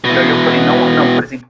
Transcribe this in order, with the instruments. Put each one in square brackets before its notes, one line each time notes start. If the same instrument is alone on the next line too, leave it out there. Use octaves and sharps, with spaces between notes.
[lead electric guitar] B2 E3